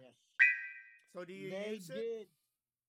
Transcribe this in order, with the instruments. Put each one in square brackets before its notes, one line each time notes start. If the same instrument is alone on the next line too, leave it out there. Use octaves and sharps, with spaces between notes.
[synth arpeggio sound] G6 G#6 A#6 B6 D7 D#7